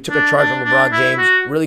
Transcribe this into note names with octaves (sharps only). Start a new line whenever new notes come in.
D4
D4
D4
E4
F#4